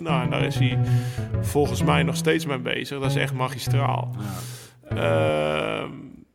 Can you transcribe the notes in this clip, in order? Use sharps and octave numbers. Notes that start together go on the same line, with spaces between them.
E3
D3
C#3
B2
B2
B2
A2
F#2
F#2
E3
C#3
B2
A2